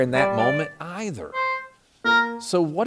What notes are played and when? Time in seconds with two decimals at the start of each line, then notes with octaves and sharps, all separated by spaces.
0.15 G3 D5
0.39 D5
1.33 C5
2.04 A#3 A#4